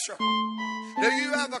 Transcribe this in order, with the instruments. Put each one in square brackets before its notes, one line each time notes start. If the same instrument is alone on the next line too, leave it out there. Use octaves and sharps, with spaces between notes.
[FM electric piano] A3 [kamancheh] C6
[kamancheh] B5
[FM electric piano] C4 [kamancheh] A5
[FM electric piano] B3